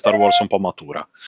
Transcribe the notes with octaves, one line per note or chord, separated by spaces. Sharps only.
D5
E5
F5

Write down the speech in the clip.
Star Wars un po' matura.